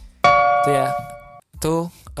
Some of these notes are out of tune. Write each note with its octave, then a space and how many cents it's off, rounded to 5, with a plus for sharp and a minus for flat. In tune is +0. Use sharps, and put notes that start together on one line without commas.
D5 -15 F5 +35 C#6 +30